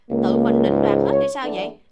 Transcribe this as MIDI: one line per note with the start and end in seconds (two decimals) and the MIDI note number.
0.10 1.21 37
0.10 0.67 58
0.68 1.08 44
1.10 1.31 73
1.43 1.65 40
1.43 1.65 57
1.43 1.65 62